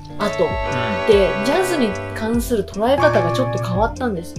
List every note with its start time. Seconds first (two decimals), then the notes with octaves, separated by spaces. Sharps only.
0.21 A4 C#5 E5
0.64 G4 B4
2.98 A#2 D5 G#5 C#6 D6